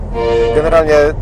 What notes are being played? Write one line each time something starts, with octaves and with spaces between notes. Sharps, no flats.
A#3 F4 A#4 D5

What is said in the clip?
Generalnie,